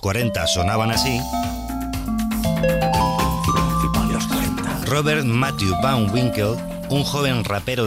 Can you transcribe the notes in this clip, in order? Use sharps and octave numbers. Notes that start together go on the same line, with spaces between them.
G3 D5
E5
G3 F5
G5
B3 A5
B3 F5
C4
A3
E3 E5
C5
E3 G5
A5
B5
E3 C6
D6
E3 C6
A3
C4
D3
A3
D3 D6
F5
A3 E5
C4 D5
F3
F3
F3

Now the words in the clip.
40 sonaban así, Robert Matthew Van Winkle, un joven rapero